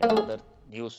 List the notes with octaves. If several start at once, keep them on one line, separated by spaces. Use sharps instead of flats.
A#3
A3
G#4